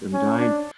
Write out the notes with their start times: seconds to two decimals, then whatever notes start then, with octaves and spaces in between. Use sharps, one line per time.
0.13 C#4
0.38 D4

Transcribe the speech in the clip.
them down.